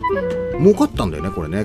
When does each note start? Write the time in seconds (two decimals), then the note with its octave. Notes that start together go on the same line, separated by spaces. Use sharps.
0.04 B5
0.10 G4
0.15 C#5
0.21 B4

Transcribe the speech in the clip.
ペン儲かったんだよねこれね。